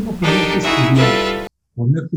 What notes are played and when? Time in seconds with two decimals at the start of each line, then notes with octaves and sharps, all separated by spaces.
0.21 D4 D#4 G4 A4 A#4
0.63 D#4 E4 F#4 G#4 E5
0.95 G3 F4 A4 B4 E5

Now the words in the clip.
no ponerte a estudiar, ponerte